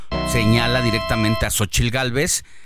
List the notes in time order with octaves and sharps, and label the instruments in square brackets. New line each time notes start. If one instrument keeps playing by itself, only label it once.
[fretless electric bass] B1 D#3 F#3 [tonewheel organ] E5 C6